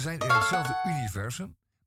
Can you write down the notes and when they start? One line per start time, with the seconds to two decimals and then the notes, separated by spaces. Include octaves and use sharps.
0.21 D#5
0.29 C#5 F5
0.35 A4
0.41 F5
0.53 F#5
0.65 F#5